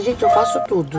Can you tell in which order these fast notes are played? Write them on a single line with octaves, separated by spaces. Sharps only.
F5 C#6 D#5 D#6